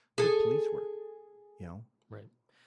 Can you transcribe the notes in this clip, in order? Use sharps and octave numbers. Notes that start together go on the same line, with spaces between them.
G#4 A4